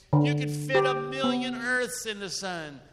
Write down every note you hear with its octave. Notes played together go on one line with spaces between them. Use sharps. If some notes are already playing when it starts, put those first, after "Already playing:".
D3
G4
B3